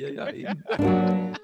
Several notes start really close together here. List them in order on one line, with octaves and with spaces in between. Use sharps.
D4 A#3 F#4 F#3